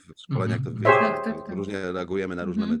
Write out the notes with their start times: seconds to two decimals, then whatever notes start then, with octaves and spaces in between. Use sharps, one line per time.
0.85 G4 G#4 C5 C#5 E5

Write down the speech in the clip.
w szkoleniach, to Mhm, wiecie, tak, tak, tak. różnie reagujemy na różne Mhm.